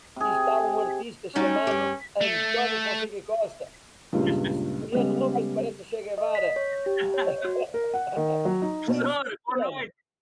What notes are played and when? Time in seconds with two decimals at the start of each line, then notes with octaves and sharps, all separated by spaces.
0.16 C3 G#4
1.35 G3 C#4 D#4 F#4
1.67 G2 G4
2.21 A3
4.12 C#2 G2 A#2 C#3
4.92 C#3 G3 G#3 B3
6.18 D#5
6.35 B6
6.56 C#5
6.86 G4
7.14 C#5
7.45 F#4
7.74 A#4
7.94 F#5
8.17 D#3
8.45 F#3
8.62 D#4
8.88 B2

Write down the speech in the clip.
e está um artista chamado António Fonseca Costa. Diz que o Cipriano Lucas parece a Che Guevara. Professor, boa noite.